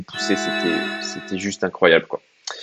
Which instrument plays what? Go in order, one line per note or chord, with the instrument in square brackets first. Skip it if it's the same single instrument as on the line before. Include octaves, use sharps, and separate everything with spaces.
[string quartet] G#3 E4 F#4 F#5 E6 A6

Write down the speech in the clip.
poussé. C'était, juste incroyable.